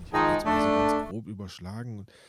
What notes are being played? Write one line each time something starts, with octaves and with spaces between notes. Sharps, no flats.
D#3 F3 G#3 D#4 G#4 A5
A3 D4